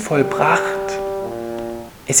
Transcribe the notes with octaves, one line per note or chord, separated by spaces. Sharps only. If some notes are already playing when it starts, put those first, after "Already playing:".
G3
A#2